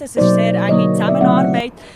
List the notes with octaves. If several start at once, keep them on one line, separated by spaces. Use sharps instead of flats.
B2 F#3 A#3 D#4 C5 D5
D3 F#3 A#3 D#4 C#5 D#5
D5 E5
C#3 F#3 A3 C4 E4 E5 F#5